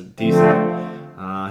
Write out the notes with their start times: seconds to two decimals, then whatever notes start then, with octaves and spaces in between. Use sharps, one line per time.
0.20 D3 F3 A3 C4